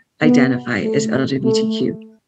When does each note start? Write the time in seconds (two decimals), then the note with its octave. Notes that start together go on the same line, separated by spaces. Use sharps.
0.22 B3
0.83 A3
1.44 A3